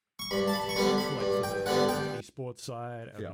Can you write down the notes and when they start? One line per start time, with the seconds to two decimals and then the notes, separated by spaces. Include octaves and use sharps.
0.19 C#6
0.31 G2 B5
0.48 A5
0.53 B5
0.69 C#6
0.76 D3 G3 B3 B5
0.98 B5
1.20 G2
1.43 G5
1.66 D3 G3 B3 F#5
1.89 G5